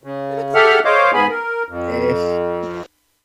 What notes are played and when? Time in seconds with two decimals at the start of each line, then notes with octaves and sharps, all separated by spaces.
0.04 C#3
0.54 G4 A4 E5 F#5 F6
0.85 C5 C#5 D#5 F5 D6
1.14 G#2 B3 G#4 G#5 B5
1.30 A#4
1.69 F2